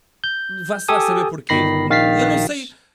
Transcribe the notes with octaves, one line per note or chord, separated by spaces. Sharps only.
G6
G4 A4 G#5 D#6
G1 D#3 B5 A#6 C7
A#1 D#3 F5 A6 B6 C7